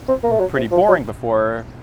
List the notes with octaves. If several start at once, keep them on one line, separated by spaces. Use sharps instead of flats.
C4
A#3
A3
F#3
C3
F3
F#3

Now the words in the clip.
pretty boring before